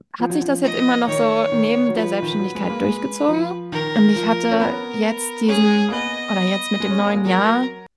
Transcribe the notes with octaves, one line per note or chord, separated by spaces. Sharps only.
F3
F#3
F3
D#5
D#3 C#5
D#3
F#3
F3 B4
D#3
F3
F#3
G#3
A#3
G#3
F3
D#3 A#4
F3
C#4
B3 A#4
C#4 G#4
A#3
B3 D#5
G#3
C#4
B3
A#3
G#3
F#3 A#4